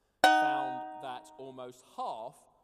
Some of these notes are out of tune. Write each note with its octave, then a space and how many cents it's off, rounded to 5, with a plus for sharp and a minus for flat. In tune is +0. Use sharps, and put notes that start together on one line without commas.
D#4 +0 F#5 +20